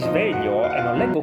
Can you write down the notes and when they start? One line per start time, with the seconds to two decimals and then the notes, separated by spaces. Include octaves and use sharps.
0.02 A#2 F3 D#4 D#5
0.32 F#4 F#5
0.64 F5
0.70 F#5
0.78 F4 F5
0.93 B2 F#3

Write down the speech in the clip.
sveglio e non leggo